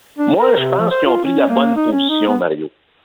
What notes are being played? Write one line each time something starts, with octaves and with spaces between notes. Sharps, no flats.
D4
A#4
C3
F3
C5
F4
C#4
A#3
D#4
C#4
D#4
B3